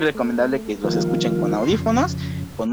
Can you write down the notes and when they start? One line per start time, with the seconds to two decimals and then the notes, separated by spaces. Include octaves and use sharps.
0.15 A3
0.84 D#3 F3 G3 A#3 F4
1.57 C6
1.69 F2 C#3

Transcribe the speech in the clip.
recomendable que los escuchen con audífonos, con